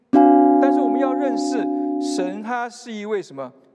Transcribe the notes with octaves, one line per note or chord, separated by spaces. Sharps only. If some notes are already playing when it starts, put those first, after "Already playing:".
C4 D4 F#4 F5 G#5